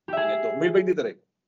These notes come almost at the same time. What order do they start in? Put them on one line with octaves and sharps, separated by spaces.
G4 E5 G#4